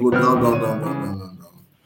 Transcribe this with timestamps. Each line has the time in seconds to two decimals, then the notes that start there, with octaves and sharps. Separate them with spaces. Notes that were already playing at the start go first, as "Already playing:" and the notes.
0.12 B2 D3 D#3 B3 C4 F6
0.36 D2
0.53 C#5 D#7
0.82 C#3 E3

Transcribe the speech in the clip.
you go down down down down down down down